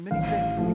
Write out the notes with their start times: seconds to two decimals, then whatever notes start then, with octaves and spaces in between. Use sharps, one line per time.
0.11 A1 F5
0.58 F3 A3